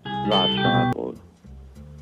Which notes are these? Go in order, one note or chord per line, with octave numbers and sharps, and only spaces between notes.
C2 G#4
G3
A4
C2
G4
B2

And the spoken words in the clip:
vásárol.